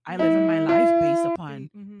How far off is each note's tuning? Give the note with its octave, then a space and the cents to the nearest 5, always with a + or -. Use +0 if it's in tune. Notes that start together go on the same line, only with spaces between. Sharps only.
E4 -35
E4 +40